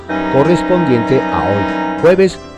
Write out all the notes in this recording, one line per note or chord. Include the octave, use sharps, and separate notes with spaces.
D#3 E3 F#3 G3 C#4 D#4